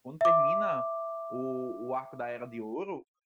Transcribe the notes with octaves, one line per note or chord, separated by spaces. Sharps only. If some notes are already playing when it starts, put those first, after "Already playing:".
E5 D6